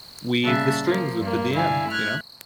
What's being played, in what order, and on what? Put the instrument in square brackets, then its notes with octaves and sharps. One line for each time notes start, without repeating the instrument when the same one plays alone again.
[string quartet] A#2 C#3 G3 E5 A5 F#6
F3 A#3
G2 A#3
D3 E4 F5 G#5
A3 F6 F#6 G#6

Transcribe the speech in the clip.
weave the strings with the DM, you know,